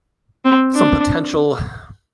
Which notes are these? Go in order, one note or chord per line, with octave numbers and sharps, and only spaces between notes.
C4
D4